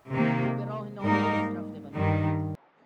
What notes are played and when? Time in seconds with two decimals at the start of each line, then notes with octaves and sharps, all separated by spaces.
0.11 C3 D#3 A#3
1.02 G#2 G3 A#3 D#4 A#4
1.94 G2 D#3 G3